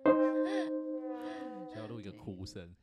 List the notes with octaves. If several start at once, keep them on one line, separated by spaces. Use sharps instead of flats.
D#4 C5